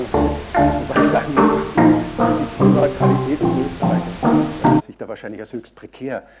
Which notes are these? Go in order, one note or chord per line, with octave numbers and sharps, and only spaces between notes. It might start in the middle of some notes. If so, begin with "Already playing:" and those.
D2 D3 A3 D4 F4
D2 D3 A3 D4 F4
D#3 A3 D4 G4
D#3 A3 D4 G4
A#2 F3 A#3 D#4
A#2 F3 A#3 D#4
C3 G3 C4 G4 C5
C3 G3 C4 G4 C5
A#2 F3 C4
A#2 F3 C4
C3 D#3 A#3 D#4
C3 D#3 A#3 D#4